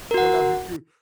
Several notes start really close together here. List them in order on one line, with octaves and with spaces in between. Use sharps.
A#4 F#4 F#5